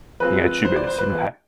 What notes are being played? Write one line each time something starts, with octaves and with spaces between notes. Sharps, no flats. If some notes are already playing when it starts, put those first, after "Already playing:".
F3 G#3 C4 F4 B4
C5
D5
C5
B4
E3 B3 F4